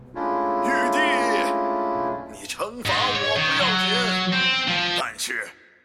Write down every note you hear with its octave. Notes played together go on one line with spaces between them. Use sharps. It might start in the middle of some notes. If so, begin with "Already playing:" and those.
G#3 A3 C#4 D4 E4 F4
G#2
C#5
D#3
F#3
C4
F3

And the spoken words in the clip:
玉帝，你惩罚我不要紧，但是